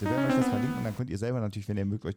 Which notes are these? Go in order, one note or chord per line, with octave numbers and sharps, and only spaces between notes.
D#4
C#4
C4
B3